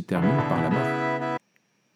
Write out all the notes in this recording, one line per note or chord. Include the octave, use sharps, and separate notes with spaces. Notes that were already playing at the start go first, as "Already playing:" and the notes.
D3
C#3 E3 B3 E4 B4 E5
B2 D3
B2
C#3 B3 E4 B4 E5
B3 E4 B4 E5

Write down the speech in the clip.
termine par la mort.